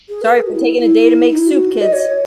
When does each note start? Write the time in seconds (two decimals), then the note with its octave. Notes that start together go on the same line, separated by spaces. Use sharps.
0.09 G#4
0.22 B4
0.30 A#4
0.38 G#4
0.47 F#4
0.54 E4
0.77 E4
1.30 D#4
1.39 E4
1.47 F#4
1.81 D#5
1.93 C#5